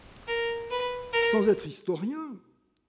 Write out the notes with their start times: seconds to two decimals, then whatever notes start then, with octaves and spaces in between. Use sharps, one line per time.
0.28 A#4
0.70 B4
1.12 A#4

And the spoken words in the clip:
Sans être historien,